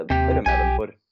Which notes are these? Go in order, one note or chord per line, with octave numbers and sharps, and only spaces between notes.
D#2 C3 G4
B1 G4 G#5